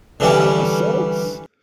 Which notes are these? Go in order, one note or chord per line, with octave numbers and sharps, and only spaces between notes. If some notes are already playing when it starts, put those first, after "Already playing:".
D3 E3 G3 C#4